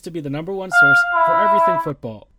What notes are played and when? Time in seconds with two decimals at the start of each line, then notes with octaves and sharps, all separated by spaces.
0.73 F5
1.14 E4